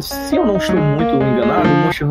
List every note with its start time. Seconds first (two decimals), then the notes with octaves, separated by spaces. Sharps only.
0.11 C#4
0.33 D#4
0.55 D#4
0.69 F#3
0.77 G#3
0.99 A#3
1.20 G#3
1.42 G#3
1.58 D#3
1.65 F3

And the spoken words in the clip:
se eu não estou muito enganado, no Monster